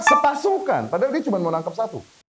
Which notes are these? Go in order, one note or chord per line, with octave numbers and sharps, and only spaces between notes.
A5 D6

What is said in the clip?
sepasukan, padahal dia cuma mau nangkap satu.